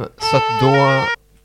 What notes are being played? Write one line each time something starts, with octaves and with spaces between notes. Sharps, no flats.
A4
A#4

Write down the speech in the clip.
Um, så att då